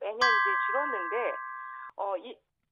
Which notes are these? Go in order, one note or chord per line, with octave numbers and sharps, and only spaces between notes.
C6 D6 G6 G#6 B6